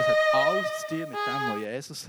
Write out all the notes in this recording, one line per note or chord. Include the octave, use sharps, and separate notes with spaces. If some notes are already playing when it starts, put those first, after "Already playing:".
Already playing: D#5
G#4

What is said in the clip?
es hat alles zu tun mit dem, was Jesus